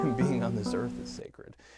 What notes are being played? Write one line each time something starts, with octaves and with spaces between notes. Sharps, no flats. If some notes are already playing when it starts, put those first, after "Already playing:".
Already playing: A#3 G4
F#3
B3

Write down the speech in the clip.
being on this earth is sacred.